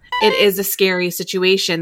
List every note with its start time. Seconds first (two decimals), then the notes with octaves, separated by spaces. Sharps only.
0.12 B5
0.21 A5
0.30 C5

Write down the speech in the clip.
it is a scary situation.